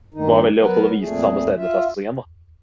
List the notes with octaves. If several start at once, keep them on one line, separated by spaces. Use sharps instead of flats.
G2 D#3 D#4
F#3 B3 A#4 B4
F2 A#2 A3 G#4
F4 E5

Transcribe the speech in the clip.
var veldig opptatt av å vise de samme stedene fra sesong 1, da.